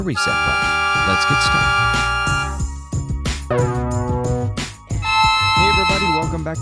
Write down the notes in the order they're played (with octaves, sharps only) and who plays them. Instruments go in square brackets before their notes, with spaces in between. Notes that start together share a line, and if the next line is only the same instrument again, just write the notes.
[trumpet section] G3 G#5 D6 [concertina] F6
[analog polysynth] B2
[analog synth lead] A5 [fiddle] C6 E6